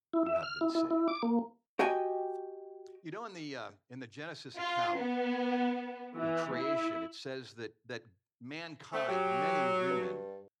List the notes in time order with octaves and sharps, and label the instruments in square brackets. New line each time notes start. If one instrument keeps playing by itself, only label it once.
[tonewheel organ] E4
E5
F6
E4
E4
E4
D6
A#3
[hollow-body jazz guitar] F#4 G4 D#5 G5 G#5
[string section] F4
B3
E3
E4
[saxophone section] A3 [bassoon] C4
[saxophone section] F#3 [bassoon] G4
[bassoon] G2